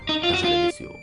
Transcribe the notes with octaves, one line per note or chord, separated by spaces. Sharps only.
D#4
F4
F#4
F4